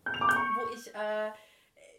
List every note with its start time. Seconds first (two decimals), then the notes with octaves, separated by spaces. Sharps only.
0.06 G6
0.14 F7
0.21 D6
0.29 G6
0.36 C#6